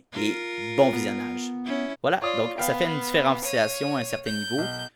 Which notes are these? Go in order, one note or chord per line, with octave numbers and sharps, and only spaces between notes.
F4 A#4
B3
C#4 E4
F4 C#5 D5 D#6
B3 F5 G5
C#5 D#7
G6
B1